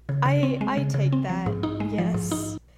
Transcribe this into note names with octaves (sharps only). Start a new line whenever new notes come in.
C#3
C#3
C4
G#3
C#3
C#3
C4
F3
G#2
D#4
G#3
F3
G#2
D#4